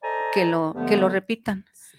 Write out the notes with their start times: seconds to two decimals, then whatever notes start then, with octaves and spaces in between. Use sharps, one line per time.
0.03 A4 C5 D5 D#5 G#5 A#5
0.75 G2 D3 F3 G#3 A3 B3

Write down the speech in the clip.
que lo, que lo repitan.